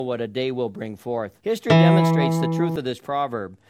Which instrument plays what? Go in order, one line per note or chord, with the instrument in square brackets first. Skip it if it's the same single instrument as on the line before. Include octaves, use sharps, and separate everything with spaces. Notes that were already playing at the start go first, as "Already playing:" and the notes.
[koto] E3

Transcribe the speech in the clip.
what a day will bring forth." History demonstrates the truth of this proverb.